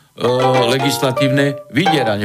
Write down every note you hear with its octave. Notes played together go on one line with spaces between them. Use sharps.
D#5 A5
G4 B4 E5
G3 D#4 E4 G4
F4 G#4 A#4
D5
D#3 E3 C#5 G5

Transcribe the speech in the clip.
E, legislatívne vydieranie.